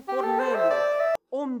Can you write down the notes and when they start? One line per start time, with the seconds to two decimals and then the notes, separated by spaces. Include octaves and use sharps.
0.08 G4
0.24 A4
0.39 C5
0.55 E5
0.71 D5
1.00 E5